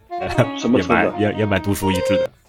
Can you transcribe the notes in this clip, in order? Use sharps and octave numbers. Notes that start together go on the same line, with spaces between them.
F4
F#4
F4
D#4
C#4
D#4
C#4
D#4
F4
D#4
A#4
C5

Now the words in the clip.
呃，什么也蛮也也蛮独树一帜的，